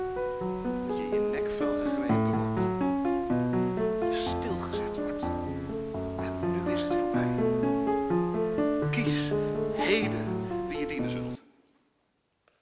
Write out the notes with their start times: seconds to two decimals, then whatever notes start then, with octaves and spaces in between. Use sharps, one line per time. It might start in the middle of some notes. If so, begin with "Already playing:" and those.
Already playing: F#4
0.16 B4
0.41 F#3
0.65 B3
0.89 G#4
1.12 G#3
1.37 G#3
1.60 D4
1.85 C#4
2.09 A2
2.33 A2
2.57 F#3
2.81 C#4
3.05 F4
3.30 B2
3.53 F#3
3.77 A3
4.02 F4
4.26 F2
4.49 F3
4.73 G#3
4.98 D4
5.22 F2
5.46 C#3
5.69 A3
5.94 F#2
6.18 F#2
6.43 F3
6.66 D4
6.90 F4
7.14 B2
7.38 A3
7.63 C#4
7.87 G#4
8.10 F3
8.34 A3
8.58 D4
8.82 D3
9.06 D3
9.31 G#3
9.55 A3
9.79 D4
10.02 A2
10.27 F#3
10.51 F4
10.74 A4
10.99 B2